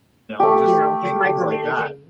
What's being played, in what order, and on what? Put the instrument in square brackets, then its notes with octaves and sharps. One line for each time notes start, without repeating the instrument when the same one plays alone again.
[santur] A3 G4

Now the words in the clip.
You know, just You know, just things like that. micromanaging.